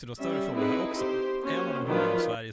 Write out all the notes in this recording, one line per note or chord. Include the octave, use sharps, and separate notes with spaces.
G3 C#4 E5
C4 D#4 E4 G#4 A4 B4
G4 C5
A#3 C#4 F#4 G4 C5
D#3 F3 F#3 D4 F4 B4